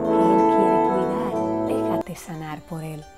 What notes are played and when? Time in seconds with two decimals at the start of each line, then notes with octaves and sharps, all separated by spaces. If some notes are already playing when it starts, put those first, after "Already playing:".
Already playing: E2 C#3 A3
0.09 E4 A4
0.49 F#2 E3 B3
0.90 F#4 B4
1.29 A2 F#3 B3 E4 A4
1.70 E4 A4